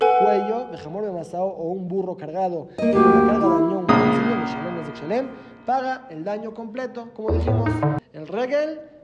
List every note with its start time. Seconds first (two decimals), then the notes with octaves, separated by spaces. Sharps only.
0.01 A4 B4 F#5 G#5
2.78 A#3 D#5
2.93 D2 A#3 F#4 G4
3.42 E4
3.89 A#1 C#3 A#3 D#6
7.28 E2
7.48 A2
7.66 D#4
7.83 D3